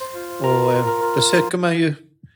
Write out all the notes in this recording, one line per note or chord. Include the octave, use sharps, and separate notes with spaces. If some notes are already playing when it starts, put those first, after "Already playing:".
Already playing: C5 C6
F4
F4 A#4 A#5
F4
A#4 A#5
F4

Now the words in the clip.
Och eh, då söker man ju